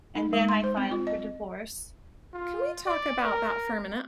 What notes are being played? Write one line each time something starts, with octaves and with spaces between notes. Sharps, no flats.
D#4
G#3
C6
C5
C4
F4
D#5
F4
D5
A#4